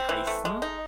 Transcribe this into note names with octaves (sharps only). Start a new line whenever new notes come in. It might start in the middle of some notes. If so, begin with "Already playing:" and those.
Already playing: C4
E3
A3
G#3
D#4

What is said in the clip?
heisen.